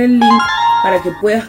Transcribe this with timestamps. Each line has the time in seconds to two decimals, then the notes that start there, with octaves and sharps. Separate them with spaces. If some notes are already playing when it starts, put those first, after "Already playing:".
0.22 G#5
0.31 C6
0.39 F6
0.48 A5
0.57 A#5